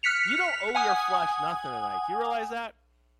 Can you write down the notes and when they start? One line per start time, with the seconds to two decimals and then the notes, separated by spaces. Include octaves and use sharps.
0.03 F6 F#6 B6 C#7 F7
0.75 F#5 G#5 D#6